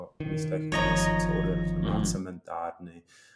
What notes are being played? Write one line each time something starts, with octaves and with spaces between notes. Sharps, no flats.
D#3
G1 D#3 F3 C#5 D#5 A#5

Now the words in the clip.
místech emisí CO2, to znamená mm-hmm. cementárny,